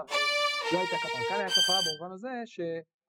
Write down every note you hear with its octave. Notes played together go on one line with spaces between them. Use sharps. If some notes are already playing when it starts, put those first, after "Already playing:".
D5
A#4
G6